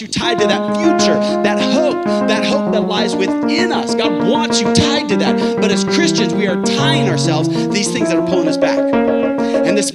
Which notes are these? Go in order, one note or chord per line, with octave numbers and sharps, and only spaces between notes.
F4
G#3
G#3
G#3
F4
G#3
G#3
F4
G#3
C4
F4
F4
G#3
C4
G#3
G#3
F#3
F#3
A#3
D4
D4
A#3
A#3
A#3
A#3
D4
A#3
A#3
A#3
A#3
D4
D4
G3
A#3
A#3
G3
G3
G3
E3
A#3
G3
G3
A#3
C#3
A#3
C#3
E3
E3
A#3
A#3
F3
E4
F3
C#4
C#4
C#4
C#4
A#3
C#4
C#4
A#3
C#4
C#4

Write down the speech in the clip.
you tied to that future, that hope, that hope that lies within us. God wants you tied to that. But as Christians, we are tying ourselves these things that are pulling us back. And this